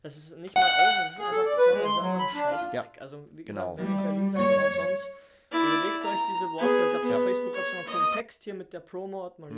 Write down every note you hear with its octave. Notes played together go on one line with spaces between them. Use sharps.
F#5
G#4
A4
D5
B4
G#3
C6
F#3
B5
D4
F4
G3
C#5
E4 D5
A#5
B3 G#4
B3
C#5
D#5 D#6